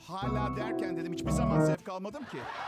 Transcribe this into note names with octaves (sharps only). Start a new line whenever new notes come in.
C2 C3 B3 C#6 E6
C4 E4 F#4
C2 D#3 A#3 C#5 E5 C#6
D#3 C4 D#4 A#4